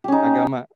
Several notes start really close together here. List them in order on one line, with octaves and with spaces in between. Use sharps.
G4 C#4 D#4